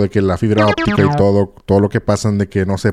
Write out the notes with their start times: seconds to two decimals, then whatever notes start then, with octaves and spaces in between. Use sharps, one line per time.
0.58 D#4
0.68 G#4
0.78 E4
0.88 G#3
0.98 D3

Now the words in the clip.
de que la fibra óptica y todo, todo lo que pasan de que, no sé,